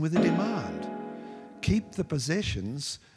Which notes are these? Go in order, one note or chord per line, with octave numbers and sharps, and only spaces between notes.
E3 F#3 G#3 A#3 C#4 D4